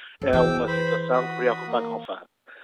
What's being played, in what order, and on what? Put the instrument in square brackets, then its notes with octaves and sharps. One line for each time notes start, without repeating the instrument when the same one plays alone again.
[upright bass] F#2 [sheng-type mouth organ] A4
[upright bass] E3 [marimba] G#4 C5 [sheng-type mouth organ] G5 D6 E6
[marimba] B4 [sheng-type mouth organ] C5 B5
[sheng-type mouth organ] F#4 B5 D#6
A#3